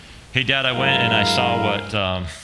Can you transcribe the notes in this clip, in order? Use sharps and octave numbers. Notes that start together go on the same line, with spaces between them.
G2 F#3 G#3 E4 A#4 F5